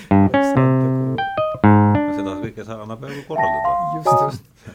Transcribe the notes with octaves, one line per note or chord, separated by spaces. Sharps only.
G2
C#4
C3
G5
D#5
G#2
D4
E5 G5 A5 A#6
F5 C6
F#4 C#5 D#5 G#5 A#5 D#6